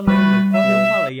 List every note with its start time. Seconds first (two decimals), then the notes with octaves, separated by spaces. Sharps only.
0.07 G3 A3 F#4 B4
0.54 E5